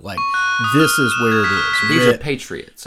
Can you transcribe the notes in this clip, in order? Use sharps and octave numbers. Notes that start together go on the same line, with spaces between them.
C#6
F#6
D#6
F6
F6
E7
G#6
B6
F6
B6
F#7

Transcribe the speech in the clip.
Like this is where it is. These red, are patriots.